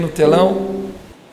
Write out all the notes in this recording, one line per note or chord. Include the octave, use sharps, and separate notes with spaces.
G3 C4 D4 F#4 G4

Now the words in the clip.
no telão.